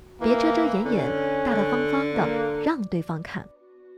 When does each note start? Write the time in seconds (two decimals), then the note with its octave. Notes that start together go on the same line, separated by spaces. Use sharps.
0.21 E3 A#3
0.85 D3 C#4
1.51 D3
2.15 A#3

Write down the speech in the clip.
别遮遮掩掩，大大方方的让对方看。